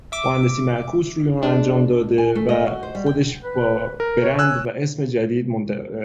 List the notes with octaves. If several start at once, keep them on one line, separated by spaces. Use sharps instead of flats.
E5 D6
G#3 D4
G#5
A3
D#5
F#4
C5
G3
G5
B4
A#4
C#5
G#5 E6 F#6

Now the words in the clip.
مهندسی معکوس روی اون انجام داده و خودش با برند و اسم جدید